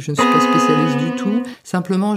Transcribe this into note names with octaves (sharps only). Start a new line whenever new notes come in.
B3 C4 G#4 B5 D#6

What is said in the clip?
je ne suis pas spécialiste du tout. Simplement,